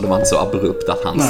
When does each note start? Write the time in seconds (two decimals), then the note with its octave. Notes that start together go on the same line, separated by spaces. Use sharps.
0.03 C#5
0.38 C#5
0.43 B4
0.74 A#4
0.91 B4